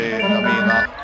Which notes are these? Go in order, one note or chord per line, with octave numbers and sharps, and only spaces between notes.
A3
G3 A6 D7 F7
G#3
G3 F#6
G#3
A6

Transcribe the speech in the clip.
Namina.